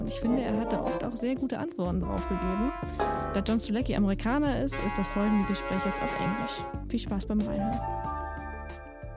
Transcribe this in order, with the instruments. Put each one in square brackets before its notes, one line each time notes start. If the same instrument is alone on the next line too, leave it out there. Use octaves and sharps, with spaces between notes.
[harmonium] C#5
F#2 D#3 G#3 A3 G#4 A4
A2 F3 A3
G#3 A#3 D4 A#4
E3 F3 E4 C5 D5 G5
[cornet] E4 [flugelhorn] F4
[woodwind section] E2 A3 C4 [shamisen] F3 G#3 G#4 [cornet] G4
[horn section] C#3 C#4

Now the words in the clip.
Und ich finde, er hatte oft auch sehr gute Antworten drauf gegeben. Da John Stulecki Amerikaner ist, ist das folgende Gespräch jetzt auf Englisch. Viel Spaß beim Reinhören.